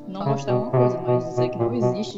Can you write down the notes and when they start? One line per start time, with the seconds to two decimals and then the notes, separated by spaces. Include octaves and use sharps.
0.26 C#3
0.49 B2
0.73 C3
0.78 B2
1.07 B2
1.37 B2
1.59 A#2
1.82 B2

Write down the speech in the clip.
não Ah. gostar é uma coisa, mas dizer que não existe